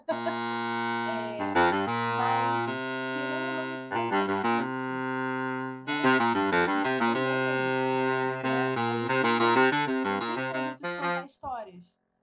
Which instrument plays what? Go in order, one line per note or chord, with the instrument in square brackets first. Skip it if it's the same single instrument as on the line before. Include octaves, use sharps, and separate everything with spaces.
[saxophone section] A#2
G2
F2
G2
A#2
C3
G2
A#2
G2
G2
A#2
C3
D3
C3
A#2
G2
F2
G2
C3
A#2
C3
C3
A#2
C3
A#2
A#2
C3
D3
C3
G2
A#2
C3
C3
F3
F3